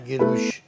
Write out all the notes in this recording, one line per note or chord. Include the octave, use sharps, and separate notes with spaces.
A3 B3 E4 B4